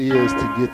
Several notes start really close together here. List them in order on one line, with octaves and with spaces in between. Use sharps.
C#4 F4 D#4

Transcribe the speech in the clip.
is to get